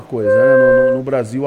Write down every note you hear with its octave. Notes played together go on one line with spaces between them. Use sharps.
C5